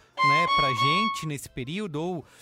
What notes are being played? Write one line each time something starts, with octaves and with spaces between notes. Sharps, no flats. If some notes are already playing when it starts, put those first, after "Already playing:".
C6
C#6
C#6